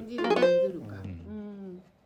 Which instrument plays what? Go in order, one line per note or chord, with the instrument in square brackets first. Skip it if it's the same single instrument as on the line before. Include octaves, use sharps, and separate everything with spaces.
[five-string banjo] F4
A#3
G#4
B3
C5